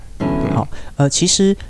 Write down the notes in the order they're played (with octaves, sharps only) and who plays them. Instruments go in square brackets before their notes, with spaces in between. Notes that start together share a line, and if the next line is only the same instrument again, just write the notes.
[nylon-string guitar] E2 D3 F#3 C#4 E4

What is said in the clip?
嗯、好，呃，其实。